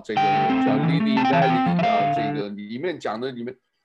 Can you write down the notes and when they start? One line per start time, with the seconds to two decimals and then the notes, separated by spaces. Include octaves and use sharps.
0.17 D3 G5
0.33 A3
0.50 C4
0.67 D3
0.83 E3
1.00 A3
1.16 C4 A5
1.25 G5
1.33 E3 A5
1.42 G5
1.50 C4
1.66 F3
1.79 E5
1.83 A3 F5
2.00 D3
2.16 D3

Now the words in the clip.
这个叫 Lily Valley 啊，这个里面讲的里面